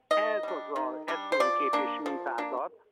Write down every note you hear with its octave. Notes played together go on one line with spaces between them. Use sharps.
D#3 D#5
G3 D4
D#3
G3 D4
C5
F3 D5
A#3 D4
F3
A#3 D4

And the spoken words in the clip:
ez az az eszménykép és mintázat,